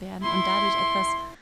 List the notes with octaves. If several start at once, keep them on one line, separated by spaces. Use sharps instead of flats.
E4 C6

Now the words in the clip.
werden und dadurch etwas